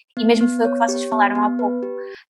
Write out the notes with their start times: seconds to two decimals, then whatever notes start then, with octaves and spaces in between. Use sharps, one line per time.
0.17 B3
0.41 B3
0.65 C#5
0.88 G4
1.12 B3
1.35 B3
1.59 B4
1.83 G4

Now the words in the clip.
e mesmo foi o que vocês falaram há pouco,